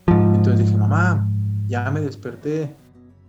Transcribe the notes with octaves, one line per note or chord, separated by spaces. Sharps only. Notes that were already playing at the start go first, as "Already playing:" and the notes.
G#2 F3